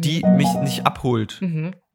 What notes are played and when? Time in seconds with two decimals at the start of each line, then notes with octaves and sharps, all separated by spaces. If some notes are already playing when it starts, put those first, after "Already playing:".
0.23 B2 F#3 A#3 D#5 F#5
0.33 C#5 F5
0.44 F5 G#5
0.55 D#5 F#5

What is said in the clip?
die mich nicht abholt, mhm.